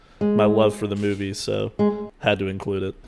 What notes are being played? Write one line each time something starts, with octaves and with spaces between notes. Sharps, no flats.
G#3
G#3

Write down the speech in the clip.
my love for the movie. So had to include it.